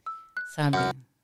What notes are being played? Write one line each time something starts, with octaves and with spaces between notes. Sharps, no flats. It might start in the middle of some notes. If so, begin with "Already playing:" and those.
E6
F#6
F#2 F#5 F6